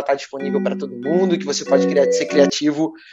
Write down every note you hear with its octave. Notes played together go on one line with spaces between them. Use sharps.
G3 B3 F#4
G3 B3 F#4
F#3 C#4 F#4 B4
A#4
B4
D5
E5
F#3 C#4 F#4 D5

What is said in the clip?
está disponível para todo mundo, que você pode criar, ser criativo